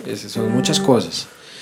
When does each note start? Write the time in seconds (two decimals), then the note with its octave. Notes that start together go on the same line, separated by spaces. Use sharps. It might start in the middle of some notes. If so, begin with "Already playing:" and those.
0.35 G3
0.49 G3
0.64 G3